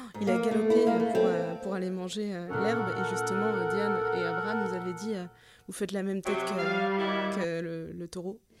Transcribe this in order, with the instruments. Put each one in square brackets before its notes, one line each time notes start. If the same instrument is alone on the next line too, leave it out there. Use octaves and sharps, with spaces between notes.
[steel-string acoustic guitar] G#2
A#3
A3
E4
A#3
A3
C4
[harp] A#2 A3 C#4 [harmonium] A4 A#4 F#5
[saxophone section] C3 F#3
[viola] G3 [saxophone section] F5
[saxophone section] D#3 F#3 E4